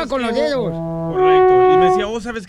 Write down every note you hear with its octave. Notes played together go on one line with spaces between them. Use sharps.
A#3
E3
F#4